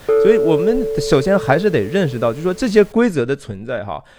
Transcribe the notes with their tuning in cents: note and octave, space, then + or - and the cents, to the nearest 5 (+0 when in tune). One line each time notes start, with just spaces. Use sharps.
A4 +0 C#5 +45